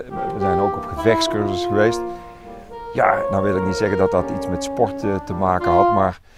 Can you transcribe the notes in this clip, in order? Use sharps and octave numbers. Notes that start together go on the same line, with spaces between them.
A2 F3 A#3 G4
G4
G2 E3 A#3
E4
D3 A3 F4
A#2 F3 A#3
A2 G3 A#3
A#4
G2 F3 A3 C#5
D3 F3 A3 A#4
A#4
D3 G3 A#3 C#4
G2 E3 A3
D4
A#2 G3 A#3 D4
F4